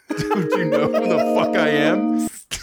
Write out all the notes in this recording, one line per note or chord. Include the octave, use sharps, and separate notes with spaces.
D#4 G#4
D#4 A#4
A#3 C5
A#3
F5
A#3 D#5
F5
D#4
A#3
D#4
A#3